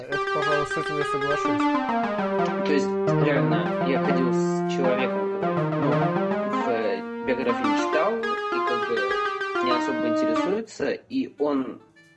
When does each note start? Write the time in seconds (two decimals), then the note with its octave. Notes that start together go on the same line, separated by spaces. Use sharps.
0.12 G4
0.27 G4
0.42 G#4
0.52 G4
0.71 G4
0.86 G4
1.01 G#4
1.21 G#4
1.30 G4
1.45 D4
1.60 D4
1.74 C4
1.89 A#3
2.03 G#3
2.18 G3
2.38 F3
2.48 G3
3.07 D#3
3.21 D3
3.36 D#3
3.51 F3
3.66 G3
3.81 F3
3.95 F3
4.05 G3
4.10 F3
4.84 G#3
4.99 G3
5.43 F3
5.57 D#3
5.72 D#3
5.82 D3
5.92 D#3
6.01 F3
6.16 G3
6.31 G#3
6.53 C4
6.61 A#3
7.49 C4
7.64 D4
7.79 F4
7.93 G4
8.23 G#4
8.37 G#4
8.52 F4
8.67 G#4
8.82 G4
8.97 G4
9.11 G#4
9.25 G4
9.41 G4
9.55 F4
9.71 D#4
10.36 D4